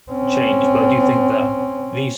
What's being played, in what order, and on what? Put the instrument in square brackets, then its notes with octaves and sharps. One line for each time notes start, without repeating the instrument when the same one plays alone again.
[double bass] C4 C#4